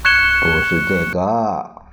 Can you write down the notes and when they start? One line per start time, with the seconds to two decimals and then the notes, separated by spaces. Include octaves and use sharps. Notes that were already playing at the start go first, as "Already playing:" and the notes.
0.05 C#6 F#6 G#6 C#7 E7 G7